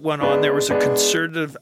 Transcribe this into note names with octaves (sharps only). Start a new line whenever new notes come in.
G#3 B3 D4
G#3 B3 D4